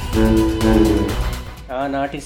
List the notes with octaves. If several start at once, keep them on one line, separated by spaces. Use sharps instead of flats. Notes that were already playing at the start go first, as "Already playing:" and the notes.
A2
A2
G#2
G2